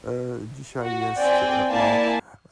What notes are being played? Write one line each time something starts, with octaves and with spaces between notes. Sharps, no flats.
F#4
C4 D5 G5 G#5
A#3 E4 A#4 D5 G#5 A5